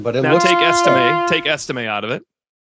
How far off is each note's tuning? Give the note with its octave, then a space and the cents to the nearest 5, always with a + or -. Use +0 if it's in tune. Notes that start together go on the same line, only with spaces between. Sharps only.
F4 -10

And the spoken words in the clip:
But it now looks take Estime, take Estime out of it,